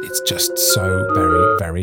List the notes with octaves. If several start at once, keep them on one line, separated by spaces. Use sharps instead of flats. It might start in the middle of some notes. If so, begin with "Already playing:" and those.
Already playing: F#4 F#6
C5
F4
C5
F#4 F6
A#4 C#5
D#4 D#6
A4 C#5 F6
D#6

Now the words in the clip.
it's just so very very